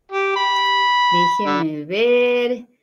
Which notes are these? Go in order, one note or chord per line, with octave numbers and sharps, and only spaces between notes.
G4
B5
D3